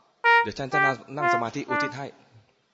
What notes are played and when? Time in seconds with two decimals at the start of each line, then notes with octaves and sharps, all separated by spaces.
0.25 A#4
0.73 G4
1.21 F4
1.70 D4